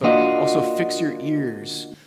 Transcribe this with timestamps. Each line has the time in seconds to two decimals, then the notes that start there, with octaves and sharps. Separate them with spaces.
0.04 A#3 D4 F4 F#4 D#5